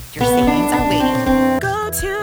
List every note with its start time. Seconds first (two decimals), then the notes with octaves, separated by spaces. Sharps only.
0.21 B3
0.47 D4
0.74 D4
1.00 C4
1.26 C4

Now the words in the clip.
Your savings are waiting. Go to